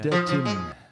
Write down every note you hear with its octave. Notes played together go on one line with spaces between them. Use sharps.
F3
F3
G#3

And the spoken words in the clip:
der Tim